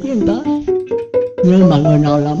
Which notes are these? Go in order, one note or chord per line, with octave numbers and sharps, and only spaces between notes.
E4
D4
F#4
A#4
B4
B4
C#5
E5
D5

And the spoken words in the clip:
với người ta nhưng mà người nào làm